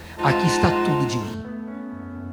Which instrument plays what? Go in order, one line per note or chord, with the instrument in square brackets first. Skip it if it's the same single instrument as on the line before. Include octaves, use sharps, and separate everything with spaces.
[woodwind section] G#2 G#3 F4 [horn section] D#4 F#5 A5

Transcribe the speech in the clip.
aqui está tudo de mim.